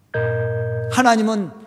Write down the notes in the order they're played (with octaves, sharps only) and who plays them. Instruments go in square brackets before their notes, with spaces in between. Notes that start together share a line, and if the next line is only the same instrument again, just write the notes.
[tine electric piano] G2 A#2 A#4 D#5 G6 G#6